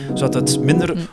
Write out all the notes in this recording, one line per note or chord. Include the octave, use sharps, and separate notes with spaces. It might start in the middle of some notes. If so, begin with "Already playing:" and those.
Already playing: C#3
F#3 B3 D#4
C#3
F#3 B3